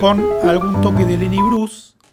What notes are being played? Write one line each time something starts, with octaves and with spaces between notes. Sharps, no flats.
G#4
E5
F4
D6
G2
A#1
B5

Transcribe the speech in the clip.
con un- algún toque de Lenny Bruce,